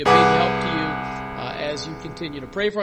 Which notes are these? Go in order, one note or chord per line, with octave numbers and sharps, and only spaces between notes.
C2 G#4 B4 F#5 D6